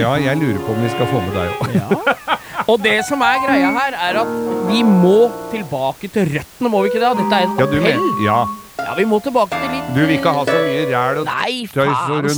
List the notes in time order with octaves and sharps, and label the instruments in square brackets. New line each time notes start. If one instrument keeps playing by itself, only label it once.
[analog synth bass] C#3
[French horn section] D3 F4
G4 G#4
[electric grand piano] F#5
G5
C6
C#4
C#7
[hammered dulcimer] A#2 D#3 A4
F3 F#3
F3 D4 E4 F#4
[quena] B4
[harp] G#3 G4 [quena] A#5
[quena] C#5
C#6
[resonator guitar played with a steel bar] F5
E2 D4 F5
B4 C#5 D5 E5